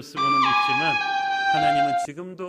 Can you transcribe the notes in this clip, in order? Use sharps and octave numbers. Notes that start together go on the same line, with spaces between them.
D6
G#5
G5
G5
F5